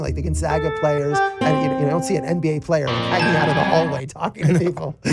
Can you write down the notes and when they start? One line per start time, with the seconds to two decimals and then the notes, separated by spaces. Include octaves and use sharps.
0.07 D#2
0.51 A4
1.13 G4 G5
1.41 C4
2.87 F2 A#2
3.20 G#5 A5 G6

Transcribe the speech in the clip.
Like the Gonzaga players, and you know, you don't see an NBA player like hanging out in the hallway talking to people.